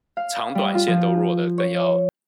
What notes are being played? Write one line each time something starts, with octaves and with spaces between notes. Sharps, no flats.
F5
G3
F4
F3
C#5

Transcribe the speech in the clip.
长短线都弱的更要